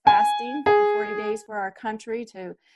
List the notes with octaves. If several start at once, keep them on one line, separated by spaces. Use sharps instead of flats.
G#5
G#4